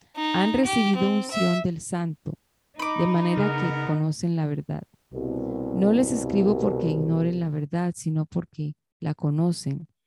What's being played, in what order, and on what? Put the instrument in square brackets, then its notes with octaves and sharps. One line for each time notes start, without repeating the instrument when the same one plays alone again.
[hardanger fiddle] D#4
G4
C4
E5
[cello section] D#4 [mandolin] B5 D6
[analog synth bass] C#3 [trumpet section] B3 A#4
[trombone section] C2 B2